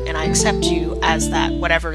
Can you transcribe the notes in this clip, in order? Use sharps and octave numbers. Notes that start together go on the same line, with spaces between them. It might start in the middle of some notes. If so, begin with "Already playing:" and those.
Already playing: B2 G4 B4
D3 F3 A3 G4
A4
G4
E4
F4
D3 A3 E4
D4
E4
D4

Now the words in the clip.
and I accept you as that, whatever